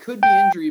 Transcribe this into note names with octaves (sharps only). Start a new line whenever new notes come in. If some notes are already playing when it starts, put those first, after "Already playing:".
G5